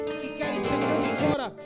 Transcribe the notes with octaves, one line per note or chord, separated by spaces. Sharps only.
D#4 D#5
G#3 B3 G#5
A#2 G#3 C4 D4 C5
F#3 A3 A#3 C#4 D4
G2 A3 C5 F5 G#5
G2 D3 D#3 F3 F#3